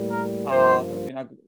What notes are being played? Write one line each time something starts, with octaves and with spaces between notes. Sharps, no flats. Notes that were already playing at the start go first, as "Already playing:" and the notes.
Already playing: A2 G3 A#3
A#4
G2 F3 A#3 C5